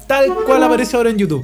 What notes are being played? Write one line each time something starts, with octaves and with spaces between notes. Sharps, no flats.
F#4
A4
A#4
D#4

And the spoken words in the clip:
Tal cual aparece ahora en YouTube.